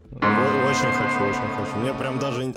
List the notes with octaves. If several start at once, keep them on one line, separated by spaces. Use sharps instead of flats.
G#2 C#3 A3 B3 C5 D#5